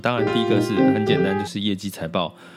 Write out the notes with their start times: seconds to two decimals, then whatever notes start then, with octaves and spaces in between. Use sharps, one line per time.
0.18 A#2 G#3 D#4 G4
0.27 F4
0.48 A#2 G#3 D#4
0.76 C3 D#3 G3 C4 G4
1.07 F2 C3 D#3 G4
1.17 G4
1.26 G#4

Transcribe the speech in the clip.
当然，第一个是很简单，就是业绩财报